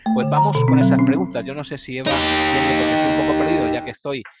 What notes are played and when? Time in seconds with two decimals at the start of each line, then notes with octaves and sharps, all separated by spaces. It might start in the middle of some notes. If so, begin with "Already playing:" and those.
0.06 A3
0.22 D3
0.37 A#5
0.55 B2
0.68 C4
0.81 F#3
0.99 C#4
2.07 D#4 G4